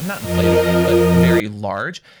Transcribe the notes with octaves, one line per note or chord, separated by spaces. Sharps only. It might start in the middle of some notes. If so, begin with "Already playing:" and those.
F2 F3 A#4 D#5